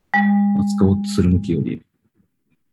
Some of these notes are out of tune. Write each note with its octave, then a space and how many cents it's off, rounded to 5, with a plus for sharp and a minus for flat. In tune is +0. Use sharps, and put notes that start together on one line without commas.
G#3 -45